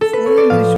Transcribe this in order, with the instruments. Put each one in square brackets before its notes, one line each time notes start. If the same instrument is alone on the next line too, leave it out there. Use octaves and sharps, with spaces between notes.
[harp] A4
B4
C#5
D5
A2 F3 F5